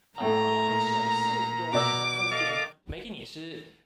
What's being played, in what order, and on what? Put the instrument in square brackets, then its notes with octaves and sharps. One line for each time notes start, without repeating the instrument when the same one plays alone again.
[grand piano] A2 A3 [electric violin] A#5
[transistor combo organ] A#2
[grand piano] B2 D5 E6 [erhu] D6
[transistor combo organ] A4 D#5 F5